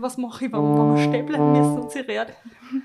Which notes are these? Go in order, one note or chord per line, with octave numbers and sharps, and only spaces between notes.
D3
D3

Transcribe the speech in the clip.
Was mache ich, wenn, wenn wir stehen bleiben müssen und sie redet?